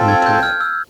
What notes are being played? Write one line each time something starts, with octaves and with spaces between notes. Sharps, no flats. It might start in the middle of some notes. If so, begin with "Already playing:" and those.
Already playing: C4 F4 A4
G#6
G6
F6
E6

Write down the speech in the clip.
you to live.